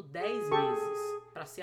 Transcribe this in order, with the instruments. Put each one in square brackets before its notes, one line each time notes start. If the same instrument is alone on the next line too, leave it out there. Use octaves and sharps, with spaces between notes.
[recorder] G#4
[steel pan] G4 A4 C#6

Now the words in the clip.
10 meses para ser